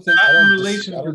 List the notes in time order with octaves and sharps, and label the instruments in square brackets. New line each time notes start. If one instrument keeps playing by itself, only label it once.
[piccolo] G6